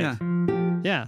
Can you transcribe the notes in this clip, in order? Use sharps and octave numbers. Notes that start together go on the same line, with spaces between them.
F3
F3 G4